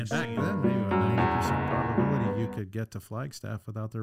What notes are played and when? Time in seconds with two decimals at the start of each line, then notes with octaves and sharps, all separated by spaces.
0.11 A#3
0.37 G2
0.64 G3
0.91 F#2
1.18 E2
1.45 F#1
1.71 E2
1.98 G3
2.25 B3